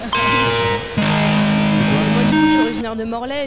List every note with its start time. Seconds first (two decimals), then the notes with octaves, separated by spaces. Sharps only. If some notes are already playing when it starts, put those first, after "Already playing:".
0.13 A#4 C6
0.98 D#3 G#3
2.32 D#4